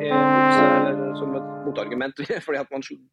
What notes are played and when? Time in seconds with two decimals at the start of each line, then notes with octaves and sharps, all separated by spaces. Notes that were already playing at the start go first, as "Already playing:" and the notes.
Already playing: D3 G#3 D4
0.11 D3 C4
0.55 G#3 D4 F4